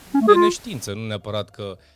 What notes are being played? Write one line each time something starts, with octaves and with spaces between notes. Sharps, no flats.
C#4
A3
G#4
F4